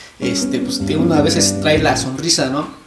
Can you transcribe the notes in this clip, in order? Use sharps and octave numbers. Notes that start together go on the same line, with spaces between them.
G3 C#4
B3
B3
G2
B3 C#4
G2
G3 D4
G3
A#1 C#4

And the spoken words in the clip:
este, pues una a veces trae la sonrisa, ¿no?